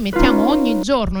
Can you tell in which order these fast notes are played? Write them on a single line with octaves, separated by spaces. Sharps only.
B4 F4 D#4 C#4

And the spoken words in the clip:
mettiamo ogni giorno